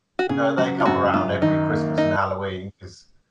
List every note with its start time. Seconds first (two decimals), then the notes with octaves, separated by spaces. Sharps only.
0.19 F#4
0.29 C#3 G#4
0.58 F#3 F#4
0.80 F4
0.85 F#2 F#4
1.14 F#2 F4
1.42 D#3 D#4
1.70 A#3
1.98 D#4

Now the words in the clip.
You know, they come around every Christmas and Halloween because